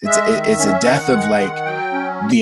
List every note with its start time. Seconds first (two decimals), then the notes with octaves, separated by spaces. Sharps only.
0.05 G#3 E5
0.32 D#3
0.59 C#4
0.86 D#3 F#5
1.12 G#3
1.39 D#3
1.66 F#3 G5
1.93 C#4